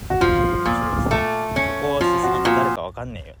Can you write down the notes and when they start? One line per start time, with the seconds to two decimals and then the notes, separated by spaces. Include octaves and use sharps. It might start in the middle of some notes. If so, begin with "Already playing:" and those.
0.10 F#4
0.21 F3 F4
0.66 A#2
1.11 A3
1.56 C#4
2.00 F3 F4
2.23 F#4
2.34 F#4
2.45 A#2 F4